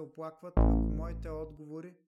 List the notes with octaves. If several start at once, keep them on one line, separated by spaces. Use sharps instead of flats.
A1